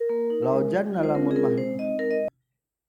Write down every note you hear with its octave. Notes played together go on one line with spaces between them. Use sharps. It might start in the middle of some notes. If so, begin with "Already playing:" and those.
Already playing: A#4
A#3
D#4
G#3
G#3
F4
C5
C4 A#4
G#4
G#3 A#4
C4 C5
D#4 D#5
G#3 A#4
D#5